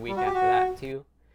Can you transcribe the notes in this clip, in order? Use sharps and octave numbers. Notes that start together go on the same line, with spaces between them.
G3
F#4
G4
F#4